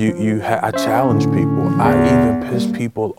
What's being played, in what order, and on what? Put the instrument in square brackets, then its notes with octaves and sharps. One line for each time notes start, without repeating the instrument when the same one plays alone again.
[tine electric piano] F3
[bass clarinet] C#4 [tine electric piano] C5 E5
[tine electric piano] A2 D3
[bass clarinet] E2
[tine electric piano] G3 A#3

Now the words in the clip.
You you ha- I challenge people. I even piss people